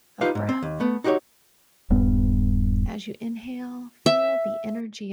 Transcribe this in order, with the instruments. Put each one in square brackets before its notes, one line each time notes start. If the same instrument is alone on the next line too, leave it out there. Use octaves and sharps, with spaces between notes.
[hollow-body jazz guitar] D#4 F4 G4 B4 F5
G#2
C4
D#2
A3 B3
D#4 F#4 G4 C5 C#5
[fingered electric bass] D#1 G2 B3
[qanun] E5